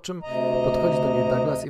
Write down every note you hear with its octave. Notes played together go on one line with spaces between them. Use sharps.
D2 C3 D#5 A#5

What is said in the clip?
czym podchodzi do niej Douglas i